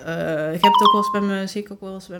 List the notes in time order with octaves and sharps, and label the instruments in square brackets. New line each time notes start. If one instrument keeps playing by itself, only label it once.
[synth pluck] A#5
B5
C6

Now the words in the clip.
Eh, ik heb het ook wel eens bij mijn, zie ik ook wel eens bij